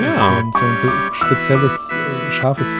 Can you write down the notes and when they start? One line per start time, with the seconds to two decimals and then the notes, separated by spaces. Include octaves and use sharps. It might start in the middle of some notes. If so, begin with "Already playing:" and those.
Already playing: G3 C#4 G4 C#5
0.21 B5
0.55 G3 C#4 G4 C#5 C#6
0.88 D6
1.21 E3 B3 F#4 B4 E5 E6
1.55 D6
1.89 E3 B3 F#4 B4 E5
2.57 E3 A3 E4 B4